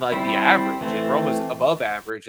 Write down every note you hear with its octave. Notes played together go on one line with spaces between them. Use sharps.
G3 C4 E4
E3 A3 C4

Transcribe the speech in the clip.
like the average, and Roma's above average.